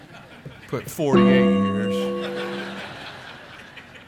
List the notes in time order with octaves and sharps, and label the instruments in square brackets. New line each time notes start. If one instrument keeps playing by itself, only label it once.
[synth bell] G3 F4 B4 C#6 F7